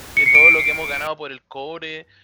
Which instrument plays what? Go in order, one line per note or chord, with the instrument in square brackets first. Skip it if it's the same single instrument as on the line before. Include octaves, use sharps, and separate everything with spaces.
[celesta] C#7
C7
D7